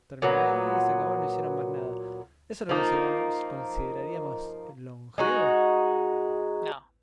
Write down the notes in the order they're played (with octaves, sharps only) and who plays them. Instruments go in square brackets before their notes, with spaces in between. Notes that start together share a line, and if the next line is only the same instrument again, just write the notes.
[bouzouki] A#2 F#3 B3
F3 A#3 D#4
G#3 D#4 F#4